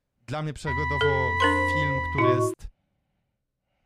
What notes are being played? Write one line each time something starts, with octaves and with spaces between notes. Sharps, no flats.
E2 B5
F2 A4
D4 A#4 C5 C6
E2
A2 E4 F#4 D#5 C#6